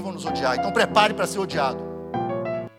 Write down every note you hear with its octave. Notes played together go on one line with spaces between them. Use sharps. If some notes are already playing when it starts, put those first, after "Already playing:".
Already playing: G2 F3
E2 C#3 F3 G5
F5
F2 E3 G3
E2 E3 G3
C2 A#2 F3 G5
C#5
E5